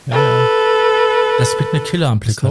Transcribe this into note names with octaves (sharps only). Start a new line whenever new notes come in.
A4 B4